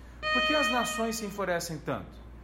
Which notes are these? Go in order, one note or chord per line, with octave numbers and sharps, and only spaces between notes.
D#5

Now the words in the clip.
Por que as nações se enfurecem tanto?